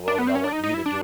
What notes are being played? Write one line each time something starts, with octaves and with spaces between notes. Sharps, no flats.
D4
B3
C4
C#4
D4
D#4
D#4
E4
D4